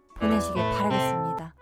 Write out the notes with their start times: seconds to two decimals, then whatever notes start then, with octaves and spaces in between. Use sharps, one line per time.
0.21 E2 E3 D5
0.56 A2 A3 B4
0.90 C3 C4 A4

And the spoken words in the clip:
보내시길 바라겠습니다.